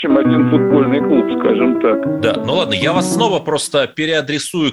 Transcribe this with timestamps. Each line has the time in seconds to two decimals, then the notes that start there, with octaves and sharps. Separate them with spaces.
0.10 D#4
0.25 B2
0.39 B2
0.55 G3
0.70 B2
0.84 B3
1.00 G3
1.15 E4
1.30 B3
1.45 G3
1.60 E4
1.75 E4
1.91 C#4
2.05 D#3
2.21 C#4
2.36 A3
2.50 C#4
2.66 C#4
2.81 D#3
2.96 F#3
3.11 E3